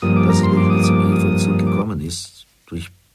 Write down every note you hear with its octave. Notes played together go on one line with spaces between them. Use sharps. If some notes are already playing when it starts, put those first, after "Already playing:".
G2 F3 A#3 D#6
D6
A#5
C6
D6
D#6
D6
D#6
D6